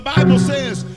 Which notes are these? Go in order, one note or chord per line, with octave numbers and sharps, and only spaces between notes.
C3 F#3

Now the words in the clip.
Bible says